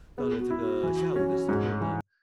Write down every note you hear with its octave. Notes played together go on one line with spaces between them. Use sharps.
B3 G#4
F#4
E4
F#4
E3
C#4
G#2
E3